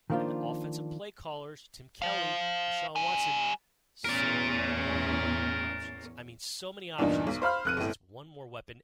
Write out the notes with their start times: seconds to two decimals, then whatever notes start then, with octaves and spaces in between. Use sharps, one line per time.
0.10 D#3 F3 A#3 D4 F4
2.02 C5 F5
2.96 G3 G#5
4.05 E2 A2 C#4 A#4 D5
6.98 E2 G2 A#2 D4 D#4
7.27 B1
7.42 C5 F5 B5 F6
7.65 F1 F#6 D#7
7.77 G1 A2